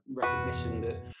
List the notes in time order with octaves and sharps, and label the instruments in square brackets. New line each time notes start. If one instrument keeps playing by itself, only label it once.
[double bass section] F#1 E2 B2 [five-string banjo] F#4 B4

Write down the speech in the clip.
recognition that